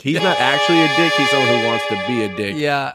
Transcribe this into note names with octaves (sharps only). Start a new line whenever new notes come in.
G#4 D5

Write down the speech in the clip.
He's not actually a dick. He's someone who wants to be a dick. Yeah.